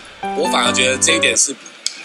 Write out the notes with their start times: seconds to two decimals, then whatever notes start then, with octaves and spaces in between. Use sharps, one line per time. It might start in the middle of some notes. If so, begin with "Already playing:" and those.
0.23 G3 G5
0.45 B3 A5
0.66 G2 D5
0.87 G2
1.08 G3 C#5